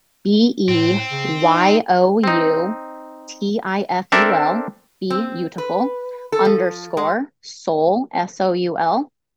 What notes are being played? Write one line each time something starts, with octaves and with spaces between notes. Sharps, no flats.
A2 C4
C#3
D#4
C4 D#4
C4 D4 A4 A#4 D5 E5
C4
B4
A4
F3
G#3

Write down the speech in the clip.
B E Y O U T I F U L, be beautiful underscore soul, S O U L